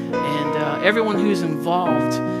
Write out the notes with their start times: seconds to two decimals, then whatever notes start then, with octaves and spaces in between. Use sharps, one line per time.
0.13 D#4 B4
0.45 A#4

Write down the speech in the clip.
and uh, everyone who's involved